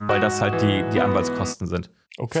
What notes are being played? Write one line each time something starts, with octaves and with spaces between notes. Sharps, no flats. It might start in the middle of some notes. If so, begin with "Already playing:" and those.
Already playing: G#2
F#4
E3
B3